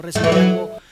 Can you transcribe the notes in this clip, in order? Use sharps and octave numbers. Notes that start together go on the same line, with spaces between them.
A3
E3
F#3